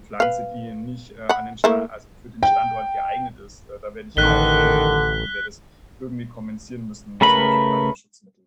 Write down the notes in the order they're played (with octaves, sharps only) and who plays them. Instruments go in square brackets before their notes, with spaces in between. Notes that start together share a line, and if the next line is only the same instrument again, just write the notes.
[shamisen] B4 F5
F#5 B5
A3 A#3 E4
[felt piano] G5
[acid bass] A1 [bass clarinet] D3 [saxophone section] D#3 [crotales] F#6 B6 G7
[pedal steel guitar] C#3 A3 A#4 B4 B5